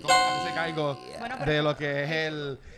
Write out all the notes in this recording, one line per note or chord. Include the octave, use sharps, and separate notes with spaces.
C5 F#5 C6